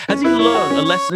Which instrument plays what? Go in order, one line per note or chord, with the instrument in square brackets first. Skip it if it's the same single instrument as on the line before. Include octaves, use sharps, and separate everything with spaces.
[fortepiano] C#4
[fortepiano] E4 [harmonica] B4
[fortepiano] E4 [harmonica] C#5
[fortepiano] F#4
C#4
[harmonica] C#5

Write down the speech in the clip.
Has he learned a lesson?